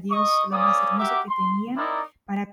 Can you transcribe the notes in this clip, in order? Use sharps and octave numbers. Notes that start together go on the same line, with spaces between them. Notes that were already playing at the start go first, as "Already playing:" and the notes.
D#5 C#6 D#6
A#3 C#4 D5 D6 D#6
F#4 G4 A#4 E5 F#5 D6
C6
C4 D#4 E4 A#4 D5